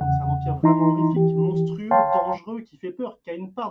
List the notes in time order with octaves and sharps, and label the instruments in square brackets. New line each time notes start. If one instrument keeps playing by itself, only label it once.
[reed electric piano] E2 C#3 F#5
E3 D#4 E4 A#5 C6
E3 G4
C#5 F5 G5 A5 C6